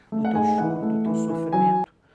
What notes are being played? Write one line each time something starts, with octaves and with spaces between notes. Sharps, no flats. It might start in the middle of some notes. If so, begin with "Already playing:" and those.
A3
F#5
G#2 G#5
E3 F#5
A3
E3
E3
F#3 G#5